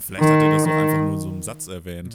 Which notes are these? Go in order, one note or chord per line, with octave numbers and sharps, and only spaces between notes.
D#3
D#3